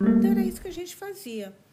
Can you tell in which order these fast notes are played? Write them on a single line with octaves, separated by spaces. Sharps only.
G3 A3 A#3